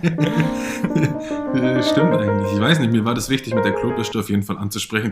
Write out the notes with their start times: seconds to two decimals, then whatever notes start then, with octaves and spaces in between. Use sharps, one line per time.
0.18 D4
0.32 A#3
0.42 C4
0.66 A#3
0.90 D4
1.14 D#4
1.31 D4
1.47 C4
1.63 D#4
1.76 D4
1.87 D#4
1.99 A#4
2.11 C5
2.28 A#4
2.44 C5
2.60 C5
3.51 C5
3.57 A#4
3.73 G#4
3.89 G#4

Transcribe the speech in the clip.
Äh, Stimmt eigentlich. Ich weiß nicht, mir war das wichtig, mit der Klobürste auf jeden Fall anzusprechen.